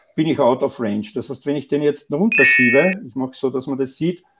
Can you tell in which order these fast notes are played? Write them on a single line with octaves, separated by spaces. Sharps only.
D#7 E7 A6 A#6 C#7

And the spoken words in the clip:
bin ich out of range. Das heißt, wenn ich den jetzt runterschiebe, ich mache so, dass man das sieht,